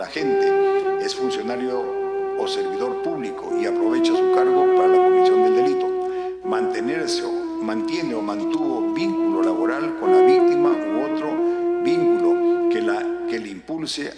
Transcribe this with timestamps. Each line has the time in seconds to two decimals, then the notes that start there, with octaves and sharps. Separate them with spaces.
0.20 G4
0.85 G4
1.18 G4
1.51 G4
3.48 F4
3.81 E4
4.14 F#4
6.44 F#4
6.77 F4
7.43 E4
8.08 D#4
8.41 E4
10.05 F#4
10.38 F4
10.72 D#4
11.37 F4